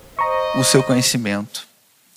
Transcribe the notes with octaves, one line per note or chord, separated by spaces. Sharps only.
C5 D#5 A#5 C#6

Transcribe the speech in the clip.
o seu conhecimento.